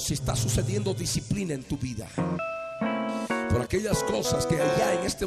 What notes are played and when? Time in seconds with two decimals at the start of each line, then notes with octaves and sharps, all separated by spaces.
0.18 A2 C3
2.18 F2 D#3 F3 F#3
2.39 E5
2.81 A3 A#3 C4 C#4 E4
3.30 A#3 E4 F#4 C#5 A#5
3.91 A3 C4 C#4 B4
4.24 B3 E4
4.58 A2 F3 F#3 C4 C5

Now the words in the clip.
si está sucediendo disciplina en tu vida. Por aquellas cosas que allá en este